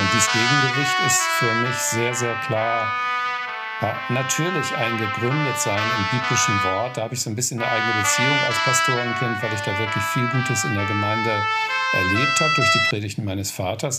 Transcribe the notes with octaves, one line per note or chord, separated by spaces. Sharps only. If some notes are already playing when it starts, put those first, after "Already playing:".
Already playing: A3
B3
F#4
E4
D4
C4
B3
A3
C4
D4
A3
B3
B3
D4
E4
F#4
D4
E4
G4
A4
C5
E5
E5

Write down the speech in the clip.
Und dieses Gegengewicht ist für mich sehr, sehr klar. Äh, natürlich ein gegründet sein im biblischen Wort. Da habe ich so ein bisschen eine eigene Beziehung als Pastorenkind, weil ich da wirklich viel Gutes in der Gemeinde erlebt habe durch die Predigten meines Vaters.